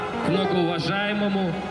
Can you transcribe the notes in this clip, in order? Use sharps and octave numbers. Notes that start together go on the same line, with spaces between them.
A#3
D4
G#4
G4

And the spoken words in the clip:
к многоуважаемому